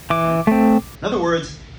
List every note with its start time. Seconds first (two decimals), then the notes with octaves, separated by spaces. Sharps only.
0.10 E3 D6
0.47 A3 C4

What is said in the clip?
Right? In other words,